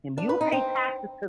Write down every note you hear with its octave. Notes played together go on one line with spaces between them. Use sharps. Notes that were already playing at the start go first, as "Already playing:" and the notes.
D4
B4
D#4
C4